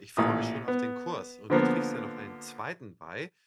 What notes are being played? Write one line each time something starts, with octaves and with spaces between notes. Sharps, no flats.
A1 A#2 D#6
B3
D3 F3 A#3 B3